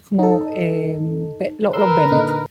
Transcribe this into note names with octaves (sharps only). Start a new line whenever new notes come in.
D#4 A4
A#4 B4 C6 E6
A#2 D3 D#4